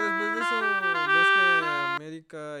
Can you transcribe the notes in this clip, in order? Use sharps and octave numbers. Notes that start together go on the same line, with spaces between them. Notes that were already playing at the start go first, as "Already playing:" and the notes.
Already playing: E4
E4
F4
G4
G4
F4
G4
F4